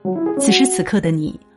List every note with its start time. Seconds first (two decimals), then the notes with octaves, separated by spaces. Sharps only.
0.05 F#3
0.16 E4
0.26 G#4
0.37 C#4
0.48 F#4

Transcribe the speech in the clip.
此时此刻的你，